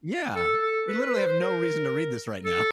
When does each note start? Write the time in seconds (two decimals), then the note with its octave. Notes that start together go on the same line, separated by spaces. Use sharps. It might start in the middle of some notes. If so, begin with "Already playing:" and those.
0.36 A4
0.62 A4
0.88 B4
1.01 B4
1.14 C5
1.27 C5
1.40 A#4
2.45 A4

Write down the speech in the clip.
Yeah. We literally have no reason to read this right now.